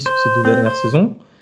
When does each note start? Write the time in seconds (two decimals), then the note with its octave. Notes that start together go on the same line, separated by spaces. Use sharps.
0.06 C5
0.45 C4
0.66 C5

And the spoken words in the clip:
sur ces deux dernières saisons.